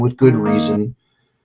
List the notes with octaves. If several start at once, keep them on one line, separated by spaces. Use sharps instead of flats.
D#3
A#3 D#4